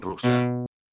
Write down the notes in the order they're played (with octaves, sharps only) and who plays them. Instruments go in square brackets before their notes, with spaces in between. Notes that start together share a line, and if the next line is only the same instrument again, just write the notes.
[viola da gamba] B2